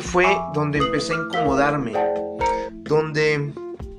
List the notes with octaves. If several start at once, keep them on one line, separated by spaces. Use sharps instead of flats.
E5 G#5 B5 C#6 D6 E6
B4 D#6 C7 F#7
D6 F6
A#4 F5 E6 B6 G7
G#4 C5 D5 F#5 G5 A5
A#4 C5 A#5 C#7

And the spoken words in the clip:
fue donde empecé a incomodarme, donde